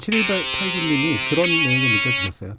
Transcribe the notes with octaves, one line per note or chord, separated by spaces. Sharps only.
C3
C#4